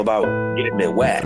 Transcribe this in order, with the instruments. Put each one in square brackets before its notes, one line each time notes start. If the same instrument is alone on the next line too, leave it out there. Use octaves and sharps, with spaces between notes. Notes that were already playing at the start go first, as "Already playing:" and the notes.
[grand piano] A2 B4
F#3 A3